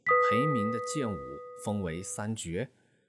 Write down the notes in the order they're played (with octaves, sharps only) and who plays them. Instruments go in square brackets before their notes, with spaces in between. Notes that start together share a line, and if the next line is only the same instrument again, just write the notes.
[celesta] B4 D#6 B6